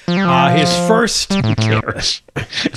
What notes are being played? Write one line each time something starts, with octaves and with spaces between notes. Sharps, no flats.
F3
G3
F3
G3
A2
A2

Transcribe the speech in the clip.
Uh, his first Who cares?